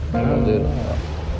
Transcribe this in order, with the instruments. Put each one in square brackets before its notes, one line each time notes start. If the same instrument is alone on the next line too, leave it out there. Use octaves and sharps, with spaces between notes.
[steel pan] A#3 C5 F5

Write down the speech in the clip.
Ja, dyr, ja.